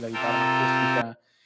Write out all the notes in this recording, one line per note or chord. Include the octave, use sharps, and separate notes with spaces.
C3 F4 A4 A#4 G5